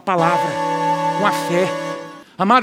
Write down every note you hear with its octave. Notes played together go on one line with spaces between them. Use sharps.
E3 D4 C#5 A5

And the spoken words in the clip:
palavra, com a fé. Amado,